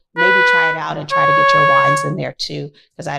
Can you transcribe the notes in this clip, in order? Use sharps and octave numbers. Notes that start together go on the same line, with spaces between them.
B4
C#5